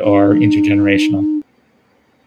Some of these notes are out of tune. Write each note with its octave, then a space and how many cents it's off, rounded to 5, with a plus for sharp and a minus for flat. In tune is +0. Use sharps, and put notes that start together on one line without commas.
D#4 -45